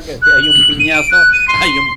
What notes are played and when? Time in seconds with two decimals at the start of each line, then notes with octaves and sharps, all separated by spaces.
0.22 F#6
0.42 F#7
0.80 D#7
0.93 D7
1.11 F#6
1.32 D#7
1.48 C6